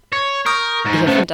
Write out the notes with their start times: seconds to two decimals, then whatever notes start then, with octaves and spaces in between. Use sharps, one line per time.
0.13 C#5
0.46 A#4 C#6 D#6 G6
0.86 G#2
1.07 A3 B3 C#4 C5 E5